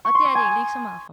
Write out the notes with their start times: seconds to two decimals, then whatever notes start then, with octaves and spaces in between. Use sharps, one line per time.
0.05 C#6
0.15 C6
0.25 D#6
0.35 G#5